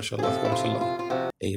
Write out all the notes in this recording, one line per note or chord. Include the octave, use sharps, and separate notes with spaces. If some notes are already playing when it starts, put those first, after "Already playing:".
G#4
C3 F3 A4
E4
F4
F4
F4
C3 F3 F#4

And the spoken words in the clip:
شاء الله تبارك الله. اي